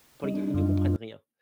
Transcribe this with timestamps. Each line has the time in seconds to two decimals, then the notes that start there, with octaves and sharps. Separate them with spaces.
0.24 G3 D#4
0.34 D4
0.44 D#4
0.54 F#2 F4